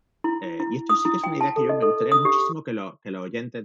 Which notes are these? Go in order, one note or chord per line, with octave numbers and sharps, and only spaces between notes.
E4
E4
D#6
E4
G5
A5
A4
D#5
A4
D#6
G4